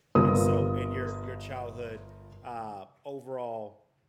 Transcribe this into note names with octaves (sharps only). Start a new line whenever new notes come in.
G1 F4 A#4 B4 D#6